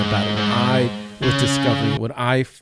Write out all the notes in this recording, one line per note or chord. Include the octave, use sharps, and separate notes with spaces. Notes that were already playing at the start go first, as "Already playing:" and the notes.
Already playing: G#2
G#2
C#3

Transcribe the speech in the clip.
about it, when I was discovering it, when I,